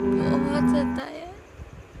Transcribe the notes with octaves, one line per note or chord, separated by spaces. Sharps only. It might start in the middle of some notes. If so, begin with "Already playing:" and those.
Already playing: E2 G3
E2
E2